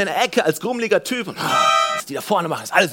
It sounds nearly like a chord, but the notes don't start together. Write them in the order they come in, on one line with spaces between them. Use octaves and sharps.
G5 E5 D#5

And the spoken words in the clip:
in der Ecke als grummeliger Typ und ah, was die da vorne machen, ist alles